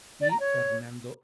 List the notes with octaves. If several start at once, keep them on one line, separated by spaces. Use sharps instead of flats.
D5
A#5
C#5